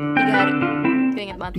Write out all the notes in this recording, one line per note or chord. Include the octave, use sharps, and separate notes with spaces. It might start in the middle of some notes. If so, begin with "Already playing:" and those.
Already playing: D3
C4 G5
B4
D3 A4
D3 F4
C4 E4